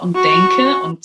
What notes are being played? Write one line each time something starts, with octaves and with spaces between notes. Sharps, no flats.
F#4 C#6